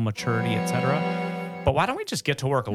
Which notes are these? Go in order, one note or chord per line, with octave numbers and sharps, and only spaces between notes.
F3 G3 B3 C#5